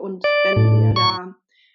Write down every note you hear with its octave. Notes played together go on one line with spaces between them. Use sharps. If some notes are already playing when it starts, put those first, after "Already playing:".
D5
A2
C#6